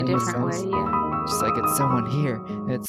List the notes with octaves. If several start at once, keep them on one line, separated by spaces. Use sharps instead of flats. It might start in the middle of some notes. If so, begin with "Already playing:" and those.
Already playing: A#2 G#3 B5 D#6
A#2 C#6 E6
G#3
D#2 B5 D#6
E6
B5 D#6
D#3
C#6 E6
G#3 D#6
E6
D#6
E6
D#3 D#6
E6
B5 D#6
F#3 C#6 E6
F#3
G#2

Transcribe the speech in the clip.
In different sense. way, yeah. She's like, it's someone here. It's